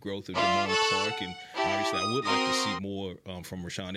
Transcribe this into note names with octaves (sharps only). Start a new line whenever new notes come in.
F4 D5 E5
A4 C#6 E6 F#6
F#5
E4 G4 A5
D#6
C4 F#4 A#4 C6 D#6 A#6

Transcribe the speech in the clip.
growth of Damone Clark, and obviously I would like to see more um, from Rashaan